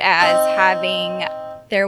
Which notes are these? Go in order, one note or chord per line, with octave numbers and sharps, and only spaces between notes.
C4 D#4